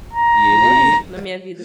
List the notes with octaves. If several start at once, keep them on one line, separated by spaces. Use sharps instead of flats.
A#5